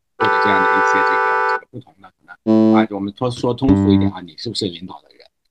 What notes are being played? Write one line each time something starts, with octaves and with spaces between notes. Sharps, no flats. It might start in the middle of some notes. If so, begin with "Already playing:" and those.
G4 A4 B4
A2
G2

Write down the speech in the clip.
或者这样的一些这个这个不同的可能啊，就我们说说通俗一点啊，你是不是领导的人？